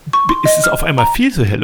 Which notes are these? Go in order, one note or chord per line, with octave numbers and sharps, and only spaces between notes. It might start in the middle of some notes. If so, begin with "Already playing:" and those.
C#6
C6
D#5
F6
A#5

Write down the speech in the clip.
ist es auf einmal viel zu hell.